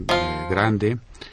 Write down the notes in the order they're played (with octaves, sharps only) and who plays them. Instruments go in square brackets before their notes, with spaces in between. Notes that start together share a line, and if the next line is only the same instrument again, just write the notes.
[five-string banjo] F3 F4